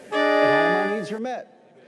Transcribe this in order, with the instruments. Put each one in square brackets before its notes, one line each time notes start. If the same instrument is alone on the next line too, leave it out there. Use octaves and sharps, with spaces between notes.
[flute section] D4 D#5 [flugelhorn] G#4 [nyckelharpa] D5